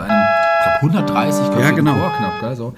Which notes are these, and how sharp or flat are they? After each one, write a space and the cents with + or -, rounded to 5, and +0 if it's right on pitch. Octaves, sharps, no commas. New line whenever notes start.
E5 +30 G#5 +0
G3 +0 D4 +0
G#4 +20 G#5 +25